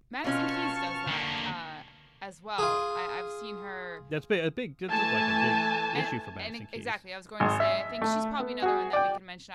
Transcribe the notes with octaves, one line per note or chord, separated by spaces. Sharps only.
B2 C#4 F4 A5 C#6 F6
D3 A#3
F4 G#4
E3 A3 G#5 A5
G#1 G#3 G#4
E5
A3
B3
F#4 G#4
D5 G5